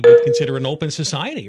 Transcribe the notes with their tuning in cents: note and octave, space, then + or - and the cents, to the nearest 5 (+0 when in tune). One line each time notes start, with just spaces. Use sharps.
A#4 +30